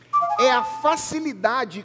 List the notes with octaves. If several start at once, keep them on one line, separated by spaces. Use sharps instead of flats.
D6
F5
G#5
D#6
A5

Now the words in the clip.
é a facilidade